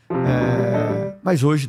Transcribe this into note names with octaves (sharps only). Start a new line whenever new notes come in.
C3 F3
D2
C3 F3
G3
D4 A4 D#5
G3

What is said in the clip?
É, mas hoje,